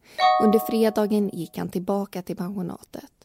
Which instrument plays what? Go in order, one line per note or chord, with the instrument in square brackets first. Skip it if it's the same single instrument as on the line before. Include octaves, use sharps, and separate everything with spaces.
[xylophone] D#5 F#5 C#6 D#6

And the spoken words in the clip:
Under fredagen gick han tillbaka till pensionatet.